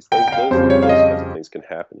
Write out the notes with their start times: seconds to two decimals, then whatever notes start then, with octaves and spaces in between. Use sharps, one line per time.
0.12 G5
0.28 G5
0.32 F5
0.51 F2 C#3 G3 C5
0.70 C#5
0.83 F5
0.89 D#5